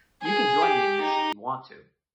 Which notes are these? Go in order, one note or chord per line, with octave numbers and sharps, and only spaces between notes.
G#4
G4
D#4